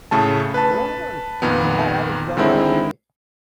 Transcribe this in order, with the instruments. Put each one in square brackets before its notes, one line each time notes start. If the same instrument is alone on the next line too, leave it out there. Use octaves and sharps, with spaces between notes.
[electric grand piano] A2 C#3 A3 A5
B4 A5
F2 A#2 D#3 B3
D3 D#3 G#3 C4 E4